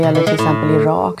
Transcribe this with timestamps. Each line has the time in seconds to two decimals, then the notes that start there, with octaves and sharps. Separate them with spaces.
0.03 C3
0.15 E3
0.27 G#3
0.39 A2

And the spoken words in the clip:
gäller till exempel Irak